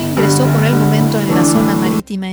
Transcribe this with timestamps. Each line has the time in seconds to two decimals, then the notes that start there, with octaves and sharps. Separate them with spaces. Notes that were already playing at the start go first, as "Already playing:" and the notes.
Already playing: G1
0.17 G2 D3
0.44 G1
0.72 G2 D3
1.00 A2
1.28 E3 A3 D4
1.55 A2
1.83 E3 A3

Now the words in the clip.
ingresó por el momento en la zona marítima